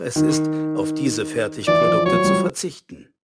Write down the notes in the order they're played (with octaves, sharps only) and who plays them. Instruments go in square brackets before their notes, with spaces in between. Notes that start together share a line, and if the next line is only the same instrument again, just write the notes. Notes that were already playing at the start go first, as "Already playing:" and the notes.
[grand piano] D#3
[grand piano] E3 [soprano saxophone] D5
[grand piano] F3
[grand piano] F#3 [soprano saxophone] C#5
[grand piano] G3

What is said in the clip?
es ist, auf diese Fertigprodukte zu verzichten.